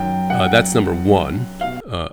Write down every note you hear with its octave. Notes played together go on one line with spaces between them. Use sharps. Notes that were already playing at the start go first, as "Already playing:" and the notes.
Already playing: F#2 D#3 G5
F#5
B2 F5